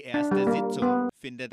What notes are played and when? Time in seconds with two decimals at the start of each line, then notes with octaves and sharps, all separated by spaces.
0.14 D4
0.31 G3
0.47 A#3
0.82 B3